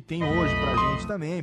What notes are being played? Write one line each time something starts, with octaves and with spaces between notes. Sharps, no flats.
B1 F2 A3 D#5 B5
C6 D#6